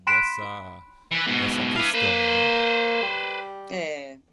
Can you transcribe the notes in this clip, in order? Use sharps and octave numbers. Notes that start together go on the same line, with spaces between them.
B5 C6 F#6 B6 D7 E7
E3 B4
G#2 B2
E4 B4 F5
A#3 B4 C5
G3